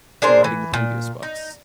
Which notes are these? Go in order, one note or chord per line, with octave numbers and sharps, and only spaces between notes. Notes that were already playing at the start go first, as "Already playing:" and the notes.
D4 G#4 A#4 C5
E3
A#2
D#4